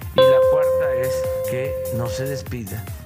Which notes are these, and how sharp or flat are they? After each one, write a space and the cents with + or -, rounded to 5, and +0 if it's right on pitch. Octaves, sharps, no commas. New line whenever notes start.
C5 -10